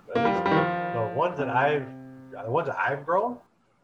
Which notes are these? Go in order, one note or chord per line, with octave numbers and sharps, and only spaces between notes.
A#3
G3
F3
G3
D#3
F3
C3